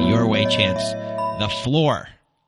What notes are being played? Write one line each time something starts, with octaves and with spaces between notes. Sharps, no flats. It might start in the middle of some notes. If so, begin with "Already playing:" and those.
Already playing: A2 F#3 B3 E4 C#5
C#5
D#5
C#5
E5
B5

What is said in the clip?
your way, Chance. The floor